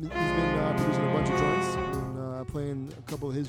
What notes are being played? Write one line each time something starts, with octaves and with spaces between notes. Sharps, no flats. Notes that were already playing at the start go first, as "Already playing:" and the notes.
C3 F3 G#3 F4
F#4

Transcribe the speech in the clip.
he's been uh, producing a bunch of joints and uh, playing a couple of his